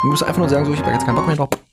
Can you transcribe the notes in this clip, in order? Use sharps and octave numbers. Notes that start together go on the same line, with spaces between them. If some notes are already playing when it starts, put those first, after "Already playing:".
Already playing: C6
F3
G#1
F#2
A#3
F#2
G#5
C3 A#5
F#3 C6
C#6